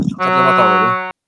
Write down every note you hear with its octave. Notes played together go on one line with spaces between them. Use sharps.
F#3